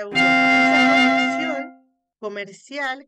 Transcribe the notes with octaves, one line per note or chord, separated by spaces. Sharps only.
C4 F5